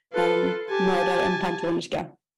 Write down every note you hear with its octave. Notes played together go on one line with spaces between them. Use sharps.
F4 A4 B4
G4 G#5 A5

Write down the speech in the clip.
um, mördar en pantlonerska